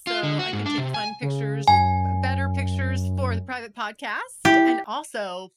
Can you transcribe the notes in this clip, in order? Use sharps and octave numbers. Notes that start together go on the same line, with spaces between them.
F4
D3
F#4
G#2
D4
C3
G#5
C#3
F#2 G#5
E4 G4